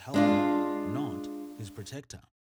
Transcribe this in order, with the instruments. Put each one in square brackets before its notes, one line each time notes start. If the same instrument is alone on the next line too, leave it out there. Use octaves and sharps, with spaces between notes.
[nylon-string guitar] G#3 D4 F4